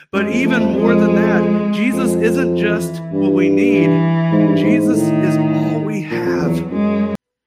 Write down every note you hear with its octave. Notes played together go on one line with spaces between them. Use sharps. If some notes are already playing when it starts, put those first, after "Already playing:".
F#2 G#3
F2
F2 A3
F2
F2 G#3
F2
E3
G2
E3
G#2
G2
G#2
G#2
A2 D#3
A#2 F3
F2
E2 F#3
F#2 G#3